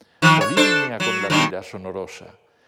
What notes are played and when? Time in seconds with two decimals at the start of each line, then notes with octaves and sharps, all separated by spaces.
0.22 D#3 F3
0.41 C#5
0.57 D4 A4 C5
1.00 F#3
1.30 G2 D#3 F#3